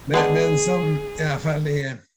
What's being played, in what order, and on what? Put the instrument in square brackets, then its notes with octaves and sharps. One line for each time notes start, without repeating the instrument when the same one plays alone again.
[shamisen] G#3 B3 D4 [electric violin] G#4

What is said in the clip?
Men, men som i alla fall är...